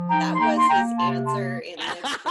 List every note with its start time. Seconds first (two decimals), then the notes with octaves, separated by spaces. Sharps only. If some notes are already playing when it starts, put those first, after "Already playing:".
Already playing: F3
0.11 D#4 G5 A#5
0.35 C6
0.40 A#3 G5 A#5
0.57 C6
0.69 A#3 G5 A#5
0.98 C3 A5 C6
1.26 A#3 A5 C6